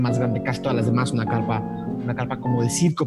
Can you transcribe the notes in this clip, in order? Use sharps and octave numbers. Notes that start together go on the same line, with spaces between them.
C#3 F#3 A#3 E5
D3 F3 G#3 C#4
A2 F3 A#3 C#4 G#5
B2 G#3 C4
C#3 F3 G#3 A5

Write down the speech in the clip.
más grande que todas las demás, una carpa, una carpa como de circo,